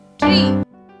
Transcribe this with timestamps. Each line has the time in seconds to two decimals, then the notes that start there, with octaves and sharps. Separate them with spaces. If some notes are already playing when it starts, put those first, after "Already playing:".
0.22 G2 G3 C4 D4